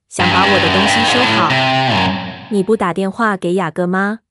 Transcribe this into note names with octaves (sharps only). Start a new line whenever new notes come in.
G2
F#2
G2
F#2
G2
G#2
A2
C3
F#2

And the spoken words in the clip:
想把我的东西收好。你不打电话给雅各吗？